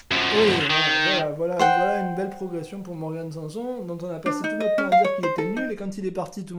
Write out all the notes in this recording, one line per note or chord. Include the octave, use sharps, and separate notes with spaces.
F#2 F3
D#3
C5 F#5 G5
D4
D#4
D#5
C#4
F5
C#5
C5
A4
D#4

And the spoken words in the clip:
Oui, voilà, voilà, voilà, voilà une belle progression pour Morgan Sanson, dont on a passé tout notre temps à dire qu'il était nul, et quand il est parti, tout le